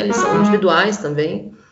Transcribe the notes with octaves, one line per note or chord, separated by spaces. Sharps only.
A#3
F#4
G#4
E3
G#3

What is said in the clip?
Eles são individuais também,